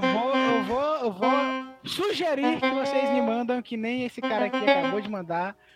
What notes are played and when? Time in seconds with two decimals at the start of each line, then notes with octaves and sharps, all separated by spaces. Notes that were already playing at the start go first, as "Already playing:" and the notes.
0.03 C4
0.33 C4
1.23 C4
2.43 B3
2.63 C4
2.83 C#4
4.23 C4
4.38 B3
4.53 C4
4.67 C#4
4.83 C4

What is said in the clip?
vou, eu vou, eu vou sugerir que vocês me mandam que nem esse cara aqui acabou de mandar.